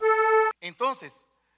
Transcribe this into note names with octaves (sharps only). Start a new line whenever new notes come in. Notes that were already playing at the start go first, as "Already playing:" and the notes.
A4